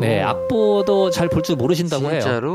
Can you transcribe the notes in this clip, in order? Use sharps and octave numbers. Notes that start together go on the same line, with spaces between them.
C5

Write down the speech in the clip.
네, 악보도 잘 볼 줄 모르신다고 진짜로?